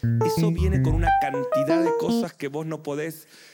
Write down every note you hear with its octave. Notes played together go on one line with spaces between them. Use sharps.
A#2
A4
E3
D#2
C3
G1
G5
B4
D#5
E4
A#4
A#3